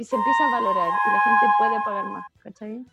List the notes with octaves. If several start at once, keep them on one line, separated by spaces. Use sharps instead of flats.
A#5 C6
G#5